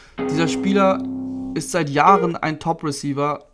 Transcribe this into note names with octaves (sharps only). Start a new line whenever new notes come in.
G2 F3 C4 G#4
G#4
A#4